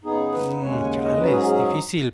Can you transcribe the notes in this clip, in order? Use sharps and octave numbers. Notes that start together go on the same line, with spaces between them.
C#3 B3 D#4 G#4
B4
D#2 C#3 G#3 C#4 C#5
F#5
G#5
F#5
D#5
G#2 F#3 C#4 B4
G#4
G#4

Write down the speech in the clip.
Mm, chale, es difícil,